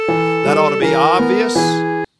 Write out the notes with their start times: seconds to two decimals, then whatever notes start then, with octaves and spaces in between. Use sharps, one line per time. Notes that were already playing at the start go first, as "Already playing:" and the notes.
Already playing: A4
0.08 E3
0.45 G3
0.82 E3 A#4
1.19 B3
1.55 E3 G#4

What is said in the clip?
That ought to be obvious